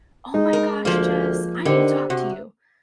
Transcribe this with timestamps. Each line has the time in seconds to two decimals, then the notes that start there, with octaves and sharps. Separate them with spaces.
0.34 G#3 D#4
0.53 A#4
0.85 D2 F3 A#3
1.65 D3 D#3 G4 C5
2.10 C3 F#4